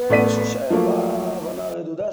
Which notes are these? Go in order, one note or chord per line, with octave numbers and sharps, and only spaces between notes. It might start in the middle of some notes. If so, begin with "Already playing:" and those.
A1 A3 B3 D5 B6 D#7
F3 F#3 A3 A#3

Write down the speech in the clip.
אה, שיישאר בהבנה הרדודה